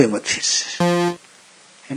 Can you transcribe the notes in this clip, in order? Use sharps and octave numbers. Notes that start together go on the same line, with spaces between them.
F3